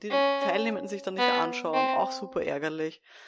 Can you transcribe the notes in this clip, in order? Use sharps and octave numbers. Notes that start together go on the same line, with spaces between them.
C#4
B3
C4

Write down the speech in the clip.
die Teilnehmenden sich dann nicht anschauen, auch super ärgerlich.